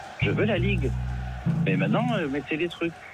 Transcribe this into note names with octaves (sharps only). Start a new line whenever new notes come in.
A2 D3 D#3 G3
B1
C#3 E3 F3 A3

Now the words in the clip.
je veux la ligue. Mais maintenant, euh, mettez les trucs.